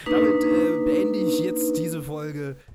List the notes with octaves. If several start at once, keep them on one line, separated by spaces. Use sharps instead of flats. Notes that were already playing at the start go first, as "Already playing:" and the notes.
A#3 D4 D#4 B4